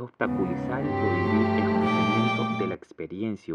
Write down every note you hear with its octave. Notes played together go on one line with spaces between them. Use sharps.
D#2 G#2 C#3 B3
G2 F#3 G4 C6
G#2 F3 G3 A3
A#2 G5 D6